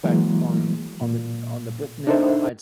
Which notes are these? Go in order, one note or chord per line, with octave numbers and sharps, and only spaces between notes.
E3 F#3 G#3 A#3
A#2
D4 D#4 A4 A#4 C5 E5